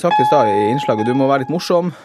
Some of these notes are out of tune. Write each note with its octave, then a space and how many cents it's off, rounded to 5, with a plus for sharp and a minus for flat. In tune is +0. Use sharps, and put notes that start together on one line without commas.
G#5 +40
G#5 -5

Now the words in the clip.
sagt i stad i innslaget, du må være litt morsom.